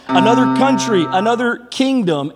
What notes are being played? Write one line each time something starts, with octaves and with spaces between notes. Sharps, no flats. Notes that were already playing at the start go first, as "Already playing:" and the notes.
C3